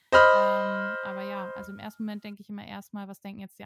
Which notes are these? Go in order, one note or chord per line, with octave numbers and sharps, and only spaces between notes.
C5 D#5 B5 F6